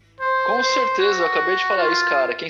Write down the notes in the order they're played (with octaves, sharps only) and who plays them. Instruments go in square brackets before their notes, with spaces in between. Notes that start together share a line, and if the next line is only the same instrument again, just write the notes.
[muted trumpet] C5
C5
F#4
F4